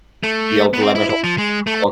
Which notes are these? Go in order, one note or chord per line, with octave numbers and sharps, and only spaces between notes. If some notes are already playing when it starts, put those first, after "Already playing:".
A3
B3
C4
E4
E4
F3
G#3
A3